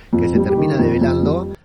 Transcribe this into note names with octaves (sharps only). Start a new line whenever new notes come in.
F2
G3
G4
D#3
F2
F2
G3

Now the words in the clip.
que se termina develando